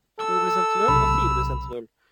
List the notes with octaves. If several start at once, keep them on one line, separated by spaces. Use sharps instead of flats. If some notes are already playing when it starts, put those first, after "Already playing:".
A4 E6
B1 C3 B5